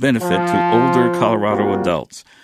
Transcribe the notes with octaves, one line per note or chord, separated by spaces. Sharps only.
F3
G3 A#3 C4 F4 F#4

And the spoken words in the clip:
benefit to older Colorado adults.